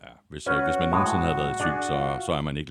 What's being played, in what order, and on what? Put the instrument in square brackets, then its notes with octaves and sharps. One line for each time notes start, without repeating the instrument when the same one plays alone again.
[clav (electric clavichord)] C#4 B4 [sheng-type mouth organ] F#4
[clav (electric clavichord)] A2 G#3
D4 G#4
F4